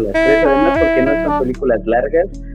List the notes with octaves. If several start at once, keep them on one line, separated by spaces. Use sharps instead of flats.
E4
C#4
E4
E4
D4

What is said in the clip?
las tres, además porque no son películas largas,